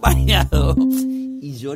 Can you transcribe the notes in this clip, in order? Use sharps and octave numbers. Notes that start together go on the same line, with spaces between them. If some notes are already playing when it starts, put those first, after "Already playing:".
C2
C2
C4